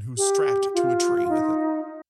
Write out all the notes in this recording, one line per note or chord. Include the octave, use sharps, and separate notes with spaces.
G4
F4
D#4